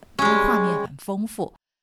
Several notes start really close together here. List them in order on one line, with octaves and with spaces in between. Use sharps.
C#4 G#3 G3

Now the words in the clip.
那个画面很丰富。